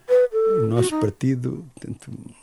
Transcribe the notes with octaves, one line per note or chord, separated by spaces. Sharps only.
B4
A4
F#4
D#4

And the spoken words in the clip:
O nosso partido portanto,